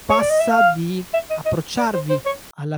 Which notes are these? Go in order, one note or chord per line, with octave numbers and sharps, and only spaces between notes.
C#5
D5
D#5
E5
F5
E5
D#5
D#5
D5
C5
C5
C#5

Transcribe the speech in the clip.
passa di approcciarvi alla